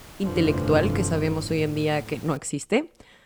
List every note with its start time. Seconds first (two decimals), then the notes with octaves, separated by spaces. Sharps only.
0.21 F1 G2 D3 E3 F3
1.38 A2